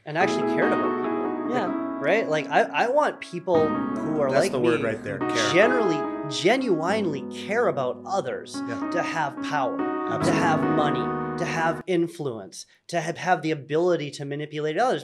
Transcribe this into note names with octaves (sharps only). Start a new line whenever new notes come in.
B2 A3 E4 G#4
E4 G#4
D#4 F#4
F#4 A4
E4 G#4
D#4 F#4
D#4
C#4 E4
C#2 B2 A3 D#4
C#4
C#4 E4
D#4 F#4
E4 G#4
D#4
C#4
G#2 F#3 B3
C#4
D#4
C#4
D#4 F#4
D#2 D#3 G#3 B3 C#4 E4
D#4 F#4